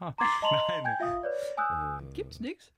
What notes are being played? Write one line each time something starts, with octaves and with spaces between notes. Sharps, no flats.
A#5 C6 D6 G#6 A6 C7
D#5 A5 A#5 C6 F7 F#7
G5 G#5 G6 G#6
F4 E5 F5 D#6
B4 C#5 D5
G#5 D#6 E6 F#6 G6